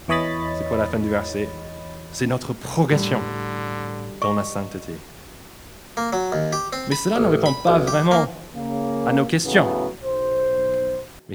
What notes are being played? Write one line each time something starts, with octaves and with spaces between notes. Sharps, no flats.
E2 E3 C#5 D#5 B5 A6
A2 D3 G3
D5 D#5 C#6
A#3
F#3
D#2
G4
C4
B5
A1
B5
B1
G4
A#3
C#3 A#3
A2 C#3 F#3 A3 B3
B1 C5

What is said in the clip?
c'est quoi la fin du verset? C'est notre progression dans la sainteté. Mais cela ne répond pas vraiment à nos questions. Mais